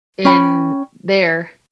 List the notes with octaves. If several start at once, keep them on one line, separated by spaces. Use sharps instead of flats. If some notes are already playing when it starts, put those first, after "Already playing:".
C#4 G5 B5